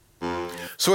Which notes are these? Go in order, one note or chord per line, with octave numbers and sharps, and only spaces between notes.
F2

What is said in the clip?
So